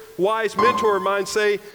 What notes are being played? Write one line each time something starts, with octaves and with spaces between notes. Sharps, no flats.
C6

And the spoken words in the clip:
wise mentor of mine say